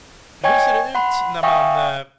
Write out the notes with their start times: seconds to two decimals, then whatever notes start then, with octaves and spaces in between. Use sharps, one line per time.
0.44 C#5 D#5 G5 G#5 C#6 G#6
0.95 F#5 B5 C6
1.43 E5 F5 G5 G#5 C#6 D#6